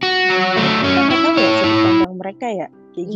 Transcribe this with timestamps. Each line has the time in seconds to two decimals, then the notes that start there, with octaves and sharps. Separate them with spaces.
0.03 F#4
0.30 F#3
0.57 A3
0.84 C#4
1.10 E4
1.37 C#5
1.64 E4